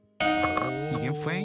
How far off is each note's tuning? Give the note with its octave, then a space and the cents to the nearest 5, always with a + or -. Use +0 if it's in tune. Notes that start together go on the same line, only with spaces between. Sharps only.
D#4 +0 F#5 -25